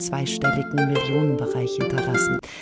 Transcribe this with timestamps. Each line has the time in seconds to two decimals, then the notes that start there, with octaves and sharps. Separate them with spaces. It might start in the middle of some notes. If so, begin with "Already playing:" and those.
Already playing: F3
0.11 F4
0.27 A3
0.44 A3 F5
0.61 A3
0.78 A4 G5
0.95 A4 C5
1.12 A4
1.29 D4
1.46 G4
1.63 G4
1.80 F3 D5
1.97 G4 G5
2.14 F3 F5